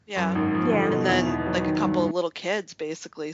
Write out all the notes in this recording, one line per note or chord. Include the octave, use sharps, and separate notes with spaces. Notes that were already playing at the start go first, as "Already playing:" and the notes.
F#2
G#1
F3
D3
B2
E2
B3
F#3
D#3
G2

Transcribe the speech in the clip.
yeah, Yeah. and then like a couple of little kids basically.